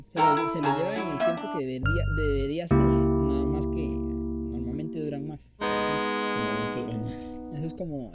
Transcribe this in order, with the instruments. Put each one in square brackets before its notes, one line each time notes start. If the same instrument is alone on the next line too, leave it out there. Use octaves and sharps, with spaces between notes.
[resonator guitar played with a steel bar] G2 E4 A4 A#4 G5 A#5
E4
C#3 G#4 C#5 A5 A#5
F#3 E4
A#3 C4 E5
D4
[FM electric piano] G1 F6
[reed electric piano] C#2 [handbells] A#3 E4 G4
[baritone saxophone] G#3 [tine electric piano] B3 D#4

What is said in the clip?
Se lo, se lo llevan en el tiempo que debería, debería ser. Nada más que normalmente duran más, pero sí. Normalmente duran más. Eso es como